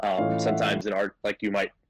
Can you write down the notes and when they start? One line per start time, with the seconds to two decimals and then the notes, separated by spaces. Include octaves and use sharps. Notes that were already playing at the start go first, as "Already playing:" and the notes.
0.18 A2 E3 A3 C#4 F4 D#5 F5
0.46 E5 F#5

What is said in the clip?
um, sometimes in art like you might